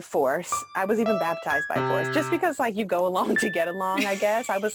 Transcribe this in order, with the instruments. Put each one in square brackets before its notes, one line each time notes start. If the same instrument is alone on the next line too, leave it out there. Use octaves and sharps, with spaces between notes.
[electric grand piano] D6
E5
G#6
C3
[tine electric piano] A6